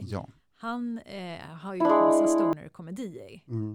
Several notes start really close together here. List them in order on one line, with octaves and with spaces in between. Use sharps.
E4 D4 G#3